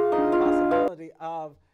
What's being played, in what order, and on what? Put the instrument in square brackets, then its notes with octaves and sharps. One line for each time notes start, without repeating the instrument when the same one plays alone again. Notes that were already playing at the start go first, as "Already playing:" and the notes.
Already playing: [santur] F4 F5 [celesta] G#4
[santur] D#4 D#5
[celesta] D4
[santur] F4 F5
[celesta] D4
[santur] F4 F5 [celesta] B4